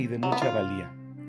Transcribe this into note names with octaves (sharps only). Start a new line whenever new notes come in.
F#3
B3
F4